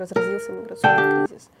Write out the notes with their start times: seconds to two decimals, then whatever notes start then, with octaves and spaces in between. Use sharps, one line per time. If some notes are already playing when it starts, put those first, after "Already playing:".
0.16 A#4
0.84 D3 D4 G5
0.98 G4